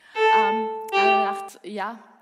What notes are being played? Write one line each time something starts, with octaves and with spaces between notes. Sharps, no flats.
A4
G4